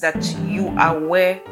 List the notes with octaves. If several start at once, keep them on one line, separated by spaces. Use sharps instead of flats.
E3 F#3 A3
G2 E3
G2 G#3
F#1 C2 D4
D#1 E2 D3 D#3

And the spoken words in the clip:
that you are where